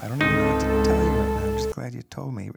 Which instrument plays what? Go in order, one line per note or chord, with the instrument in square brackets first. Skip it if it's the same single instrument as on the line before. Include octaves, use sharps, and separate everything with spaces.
[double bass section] C#2 [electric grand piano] G#2 C4 [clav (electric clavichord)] D#4 [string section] A4